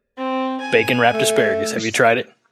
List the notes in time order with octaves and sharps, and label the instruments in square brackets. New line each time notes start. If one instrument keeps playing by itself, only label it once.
[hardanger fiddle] C4
G#5
[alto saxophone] A3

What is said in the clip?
Bacon wrapped asparagus. Have you tried it?